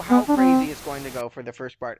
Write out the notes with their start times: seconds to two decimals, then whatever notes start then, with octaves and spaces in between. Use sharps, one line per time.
0.10 B3
0.29 D4
0.37 C4